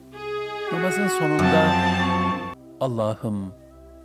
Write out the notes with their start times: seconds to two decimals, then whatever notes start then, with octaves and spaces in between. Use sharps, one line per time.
0.15 G#4
0.68 F#4
1.39 F#2 F3 C4 A5
2.00 C#6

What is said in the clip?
Namazın sonunda Allah'ım